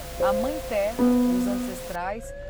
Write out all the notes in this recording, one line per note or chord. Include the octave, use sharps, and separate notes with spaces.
C5
B3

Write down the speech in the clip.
a Mãe Terra e os ancestrais